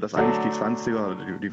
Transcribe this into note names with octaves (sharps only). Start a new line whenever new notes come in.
D3 F#3 A3 D4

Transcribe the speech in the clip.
dass eigentlich die 20er, die